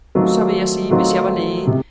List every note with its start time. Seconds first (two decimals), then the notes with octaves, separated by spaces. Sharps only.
0.15 D#3 F#3 A3 C4 F4
0.91 D#3 F#3 A3 C4 F4
1.67 C3